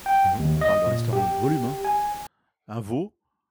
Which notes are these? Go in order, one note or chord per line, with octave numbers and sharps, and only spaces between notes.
G5
D#2
D#5
A#2
G4
G#5